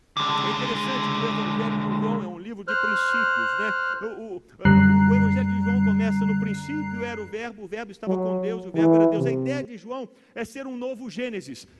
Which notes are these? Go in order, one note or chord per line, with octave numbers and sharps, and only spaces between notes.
D3 G#3
C5 F6 F#6
F#2 D3 G3 A#5 F#6 C7
F#3
E3
C3